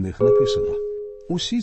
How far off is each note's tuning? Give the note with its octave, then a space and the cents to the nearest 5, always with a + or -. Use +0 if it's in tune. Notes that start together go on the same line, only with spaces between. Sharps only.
G#4 +0 C5 -45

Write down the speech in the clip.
них написано Усі